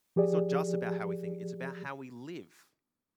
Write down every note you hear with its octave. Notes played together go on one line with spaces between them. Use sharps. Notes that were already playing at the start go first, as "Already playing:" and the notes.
F3 G4 G#4 D5